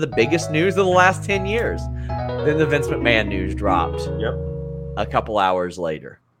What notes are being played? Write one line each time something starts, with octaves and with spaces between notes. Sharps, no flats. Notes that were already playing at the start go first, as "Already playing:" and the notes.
G#1 G#2 D#3 D#5 F#5
E5 G#5
D#5 F#5
C#5 E5
G#1 G#2 D#3
G#1 G#2 D#3
C#2 B2 E5 G#5
C#2 B2
E2 B2 E5 G#5
D#5 F#5
B4 D#5
A#4 C#5
E2 B2 A#4 C#5
F#4 A#4
F#4 A#4
C#2 B2 E4 G#4
C#4 E4
D#4
C#2 B2 D#4
D#2 C#3 E3 C#4 E4
G#4 B4
G#4 B4
D#2 C#3 E3 A#4 C#5
C#2 C#3 E3
C#2 C#3 E3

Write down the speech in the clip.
the biggest news of the last ten years. Then the Vince McMahon news dropped Yep. a couple hours later.